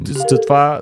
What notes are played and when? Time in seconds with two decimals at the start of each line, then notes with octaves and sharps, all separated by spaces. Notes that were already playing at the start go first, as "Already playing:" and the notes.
0.16 G4
0.20 F5
0.25 A#4
0.29 A4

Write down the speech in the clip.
За, това,